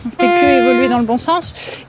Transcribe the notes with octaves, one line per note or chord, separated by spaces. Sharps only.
F4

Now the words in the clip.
On ne fait que évoluer dans le bon sens.